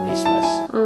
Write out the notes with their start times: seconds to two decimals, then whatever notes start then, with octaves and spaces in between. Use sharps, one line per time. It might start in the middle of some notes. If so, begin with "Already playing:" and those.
Already playing: F#3 G#5
0.09 E4
0.25 E4 A5
0.43 E4 G#5